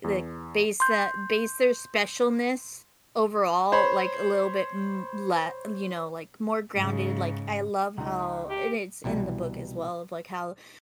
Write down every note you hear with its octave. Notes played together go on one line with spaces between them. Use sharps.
E2
C6 G6
C5 C#5 B5
G#2 C#3
C#2 D#4
G4
C2 B2 E3 G3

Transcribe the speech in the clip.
they base that base their specialness overall like a little bit le- you know like more grounded like i love how and it's in the book as well of like how